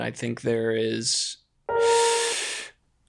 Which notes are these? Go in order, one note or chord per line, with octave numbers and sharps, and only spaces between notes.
A#4